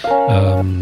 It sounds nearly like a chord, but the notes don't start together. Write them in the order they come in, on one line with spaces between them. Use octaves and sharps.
F5 A#4 C#4